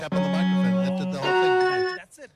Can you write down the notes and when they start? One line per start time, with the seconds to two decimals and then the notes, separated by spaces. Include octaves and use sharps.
0.12 F#3 C#4
1.22 F#4 A#5
1.60 A6